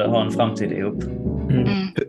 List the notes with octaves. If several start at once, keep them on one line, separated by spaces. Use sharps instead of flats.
A2 F#3 A3 C#4 E4
A2 G3 D4 A4 C#5
E3 B3 F#4
C#2 B2 G3 B3
D2 C#3 G3 D4
D3 G3 B3